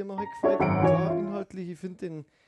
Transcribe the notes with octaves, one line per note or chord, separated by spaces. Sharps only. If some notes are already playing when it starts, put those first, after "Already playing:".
A#5
D4 E4 F#4 A4 C#5
G#1 F#2 F#5 C#7 D7
E3 F#4 C#5
E4 F4